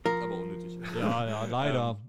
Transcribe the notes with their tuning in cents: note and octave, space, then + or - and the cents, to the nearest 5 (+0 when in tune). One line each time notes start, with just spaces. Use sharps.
F3 +0 A#4 +0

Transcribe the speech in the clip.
Aber unnötig. Ja, ja, leider.